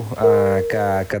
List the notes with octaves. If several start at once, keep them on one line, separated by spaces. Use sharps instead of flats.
A#4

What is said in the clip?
eh, que, que